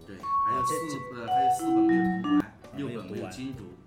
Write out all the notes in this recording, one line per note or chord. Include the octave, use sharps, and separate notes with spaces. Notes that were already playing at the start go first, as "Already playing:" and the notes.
C#6
B4
F#5
E4
F#3
D4